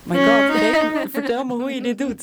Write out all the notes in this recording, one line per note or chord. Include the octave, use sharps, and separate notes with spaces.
C#4
D#4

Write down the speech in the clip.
My god, geef me, vertel me hoe je dit doet.